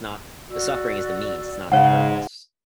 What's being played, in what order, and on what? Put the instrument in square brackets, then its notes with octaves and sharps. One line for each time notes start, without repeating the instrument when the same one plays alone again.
[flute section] F#4 D5 E6
[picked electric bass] G#2 [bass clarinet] C#3 [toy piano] C#5 F5 F#5